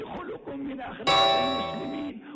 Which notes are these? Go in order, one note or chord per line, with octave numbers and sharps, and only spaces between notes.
E2 G4 C#5 E5 D6